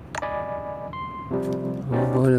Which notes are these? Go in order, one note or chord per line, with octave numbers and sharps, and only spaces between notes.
D5 D#5 G#5 B5
C6
C3 F3 G3
C#4 D#4 F#4 G4 C5 D5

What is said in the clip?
Agora